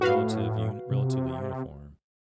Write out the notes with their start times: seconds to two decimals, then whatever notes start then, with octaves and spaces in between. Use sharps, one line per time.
0.01 A2 F#4 B4 F5
0.91 C3